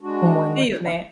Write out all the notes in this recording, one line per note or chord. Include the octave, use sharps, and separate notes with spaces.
G#3 D4 F#4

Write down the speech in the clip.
思いました。いいよね。